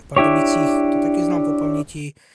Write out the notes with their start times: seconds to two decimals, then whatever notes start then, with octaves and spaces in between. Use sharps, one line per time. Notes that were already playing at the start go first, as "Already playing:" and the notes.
0.16 D4 E4 G4 C#5